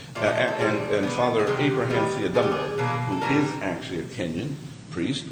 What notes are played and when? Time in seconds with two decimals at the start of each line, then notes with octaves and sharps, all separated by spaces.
0.15 A#2 F3 A3 D5
0.26 D#5
0.37 C#5
0.48 A4
0.59 A#2 G3 C4 G#4
1.03 D3 G3 B3
1.39 G#4
1.47 C3 D#3 F#3 G4
1.90 D#3 G3 B3
2.34 D3 G3 B3 G#4
2.43 G4
2.52 G#4
2.78 B2 F#3 A#3
3.12 A4
3.21 A2 E3 G3 A#4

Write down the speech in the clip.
Uh, and, and Father Abraham Theodumbo, who is actually a Kenyan priest,